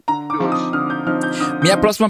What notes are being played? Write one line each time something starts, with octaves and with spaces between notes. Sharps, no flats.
D3 A#5
D6
F3 C4 D#4
D#6
D3 F6
G6
F3 C4 D#4 F6
G6
D3 D#6
G6
F3 C4 D#4